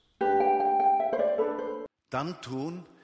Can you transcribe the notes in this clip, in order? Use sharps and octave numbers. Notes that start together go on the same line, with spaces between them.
D4 G4 B4
G5
G5
G5
E5
C5
D5
D4 A4 B4
C5